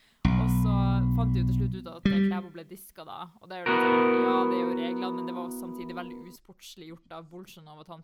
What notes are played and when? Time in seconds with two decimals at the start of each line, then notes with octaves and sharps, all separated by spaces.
0.25 B1
2.05 G3
3.66 B3 E4 F#4 A#4